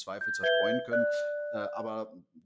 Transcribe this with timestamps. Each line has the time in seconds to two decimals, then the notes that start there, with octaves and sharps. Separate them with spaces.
0.21 G6
0.43 B4 E5 G6 G#6 G7
0.92 D5 F#6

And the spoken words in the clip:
Zweifel zerstreuen können. Äh, aber